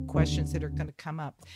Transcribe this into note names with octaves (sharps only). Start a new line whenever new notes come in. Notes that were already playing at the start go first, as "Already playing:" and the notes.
Already playing: D#2 D3 C4
D#2 D3